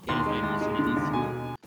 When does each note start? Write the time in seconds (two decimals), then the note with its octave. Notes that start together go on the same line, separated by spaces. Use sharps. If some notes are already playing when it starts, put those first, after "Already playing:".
0.09 D#2 C6
0.26 G#3
0.43 D#2
0.61 G#3
0.79 D3
0.97 D#2
1.13 B2 G#5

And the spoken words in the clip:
Que él estaba emocionadísimo